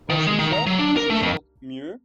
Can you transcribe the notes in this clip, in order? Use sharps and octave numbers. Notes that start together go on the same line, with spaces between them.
D#3
G#3
D#3
A#5
F#3
D4
A#4
A3
F2